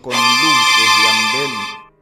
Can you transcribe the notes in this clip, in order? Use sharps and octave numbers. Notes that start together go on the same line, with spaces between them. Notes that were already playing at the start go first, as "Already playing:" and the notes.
A5 C6 D6 D#6 A6